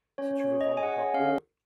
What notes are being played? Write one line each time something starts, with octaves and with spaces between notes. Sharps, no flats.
C#4 C#5
C#5
G#4
D#5
G#5
G#4 F#5
C#5
C#4 F5